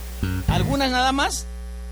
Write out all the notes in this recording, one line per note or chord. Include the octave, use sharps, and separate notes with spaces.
F#2
G#1 G2 A#2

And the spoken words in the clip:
¿Algunas nada más?